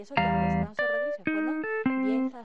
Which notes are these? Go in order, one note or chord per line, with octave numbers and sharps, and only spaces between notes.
E2 G3 F5 A#5
D5
D#4
A4
C4 C5